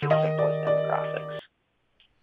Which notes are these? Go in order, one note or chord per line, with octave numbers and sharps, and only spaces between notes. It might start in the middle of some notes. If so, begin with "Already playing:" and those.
D3
D#3 D#5
D5
D5